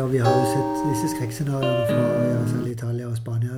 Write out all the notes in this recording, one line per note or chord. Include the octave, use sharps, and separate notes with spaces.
D#4 G4 C#5
F4 D5
B2 D#3 G#3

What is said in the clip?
Og vi har jo sett disse skrekkscenarioene fra ja, særlig Italia og Spania.